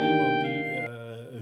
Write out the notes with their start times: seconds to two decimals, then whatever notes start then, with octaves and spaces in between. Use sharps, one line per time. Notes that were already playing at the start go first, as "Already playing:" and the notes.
Already playing: D#3 A#3 D4 G4 G5
0.44 F5